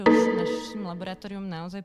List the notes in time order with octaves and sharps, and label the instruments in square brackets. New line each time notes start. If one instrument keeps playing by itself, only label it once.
[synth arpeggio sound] A#3 D#4 A4 B4